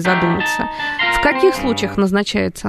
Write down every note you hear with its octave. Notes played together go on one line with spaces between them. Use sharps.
F3 F#3 A3 D4 D#4 G4
D#4 A5
D4 A5
F4 A#4 F5 A#5 C6
C4 C5
G2 C#3